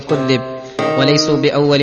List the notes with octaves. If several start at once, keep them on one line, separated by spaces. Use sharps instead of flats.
C3
D#3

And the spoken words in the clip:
كذب وليسوا بأول